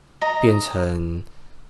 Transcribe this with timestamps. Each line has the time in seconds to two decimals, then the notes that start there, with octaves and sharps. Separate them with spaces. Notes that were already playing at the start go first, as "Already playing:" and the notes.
0.21 D#5 A#5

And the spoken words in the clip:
变成